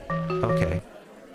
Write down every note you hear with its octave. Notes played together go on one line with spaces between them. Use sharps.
E3
F#4
E3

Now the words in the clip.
okay.